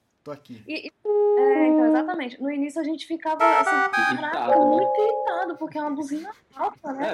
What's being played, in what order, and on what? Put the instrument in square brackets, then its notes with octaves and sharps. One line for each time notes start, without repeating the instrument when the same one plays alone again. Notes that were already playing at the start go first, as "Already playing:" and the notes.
[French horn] G#4
D#4
[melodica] A4 A#4 E5
G4 F#5
G5 G#5 D#6
[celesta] C5 D5 G#5